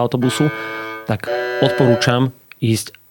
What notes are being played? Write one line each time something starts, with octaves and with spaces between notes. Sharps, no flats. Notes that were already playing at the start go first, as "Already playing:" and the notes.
A2
B2 D5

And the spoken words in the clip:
do autobusu, tak odporúčam ísť